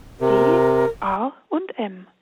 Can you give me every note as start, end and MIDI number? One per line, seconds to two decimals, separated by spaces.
0.21 0.85 48
0.21 0.90 70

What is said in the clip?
D, A und M,